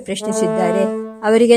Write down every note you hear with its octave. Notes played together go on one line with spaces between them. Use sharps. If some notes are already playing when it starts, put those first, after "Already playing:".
A3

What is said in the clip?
ಪ್ರಶ್ನಿಸಿದ್ದಾರೆ. ಅವರಿಗೆ